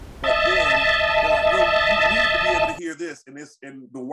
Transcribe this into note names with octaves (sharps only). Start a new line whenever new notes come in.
D#5 E5 A5